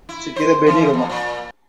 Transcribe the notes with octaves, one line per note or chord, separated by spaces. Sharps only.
E4
C5
E3
F2
A#2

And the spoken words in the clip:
si quieres venir o no.